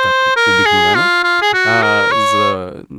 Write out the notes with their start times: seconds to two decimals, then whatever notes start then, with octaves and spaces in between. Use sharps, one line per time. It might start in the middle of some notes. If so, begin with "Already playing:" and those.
Already playing: C5
0.36 A#4
0.65 G#4
0.95 F4
1.24 F4
1.42 G#4
1.54 F#4
1.83 A#4
2.12 C#5